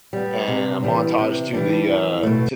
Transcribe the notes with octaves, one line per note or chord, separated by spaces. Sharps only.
G3 B3
C3
E3 G3 D4
C3
E3 G3 D4
E2
B2 A3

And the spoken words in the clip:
and a montage to the uh, to